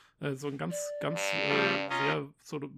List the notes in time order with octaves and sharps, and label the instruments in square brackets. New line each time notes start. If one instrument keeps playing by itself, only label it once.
[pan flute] D5
[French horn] G2
[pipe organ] F3 G3 A3
[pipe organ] C#4 F4 D#5 [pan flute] A#5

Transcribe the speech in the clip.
Äh, so ein ganz, ganz äh, sehr so